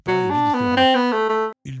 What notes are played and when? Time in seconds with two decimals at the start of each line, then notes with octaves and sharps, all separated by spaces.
0.07 F#3
0.30 D4
0.54 B3
0.77 C4
0.95 B3
1.12 A3
1.29 A3